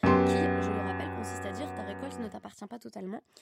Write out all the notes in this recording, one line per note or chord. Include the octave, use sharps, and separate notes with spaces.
F#2 B3 G4 C6